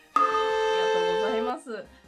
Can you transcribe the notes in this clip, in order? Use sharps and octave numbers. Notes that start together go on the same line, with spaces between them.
A4 C5 D#6